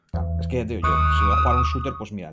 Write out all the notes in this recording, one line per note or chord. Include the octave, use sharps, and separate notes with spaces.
E2
D#2 C#6 D#6 F#6